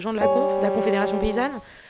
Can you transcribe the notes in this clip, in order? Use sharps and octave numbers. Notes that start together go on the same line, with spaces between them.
G3 C#5 G#5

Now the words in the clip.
gens de la conf, de la Confédération paysanne,